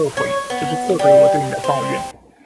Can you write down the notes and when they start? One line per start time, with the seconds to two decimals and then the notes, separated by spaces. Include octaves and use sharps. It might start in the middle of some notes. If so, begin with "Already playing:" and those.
0.17 C#5
0.50 B3
0.99 G3
1.64 C4